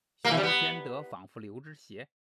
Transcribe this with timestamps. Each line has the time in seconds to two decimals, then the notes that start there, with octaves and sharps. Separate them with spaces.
0.25 A#3
0.31 E3
0.37 G3
0.43 B3